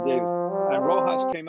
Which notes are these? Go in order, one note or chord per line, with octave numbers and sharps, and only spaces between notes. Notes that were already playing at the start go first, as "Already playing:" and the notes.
Already playing: F3
G3
C4